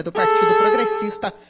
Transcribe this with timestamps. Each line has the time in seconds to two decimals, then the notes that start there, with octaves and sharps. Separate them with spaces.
0.17 G#4 A4